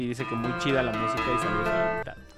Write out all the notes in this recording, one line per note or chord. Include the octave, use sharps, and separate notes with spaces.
A2
F3
A3
A2
A2
F3
A3